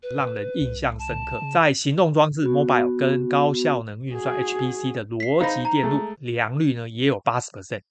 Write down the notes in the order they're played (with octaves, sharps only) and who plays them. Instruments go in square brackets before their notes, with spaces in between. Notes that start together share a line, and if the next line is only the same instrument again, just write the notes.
[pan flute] B4
[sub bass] C2
[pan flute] A5
[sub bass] C#3
[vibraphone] B3 F#4
[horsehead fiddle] F#4 G#4
[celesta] B6 C7
[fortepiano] D#4 C5 B5 [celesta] F5 A#6
[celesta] A#5
[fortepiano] G#3 A3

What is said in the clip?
让人印象深刻，在行动装置 mobile 跟高效能运算 HPC 的逻辑电路良率呢，也有八十 percent。